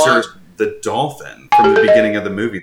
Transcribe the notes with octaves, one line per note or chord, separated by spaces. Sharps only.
G#5
G4
A4
D#5